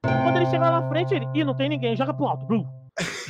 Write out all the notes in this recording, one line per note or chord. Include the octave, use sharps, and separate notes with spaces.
C3 G5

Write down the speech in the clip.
Quando ele chega lá na frente, ele. Ih, não tem ninguém, joga pro alto, Blue.